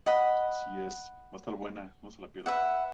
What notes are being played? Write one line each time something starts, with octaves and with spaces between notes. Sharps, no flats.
D#5 F#5 B5
B4 E5 F#5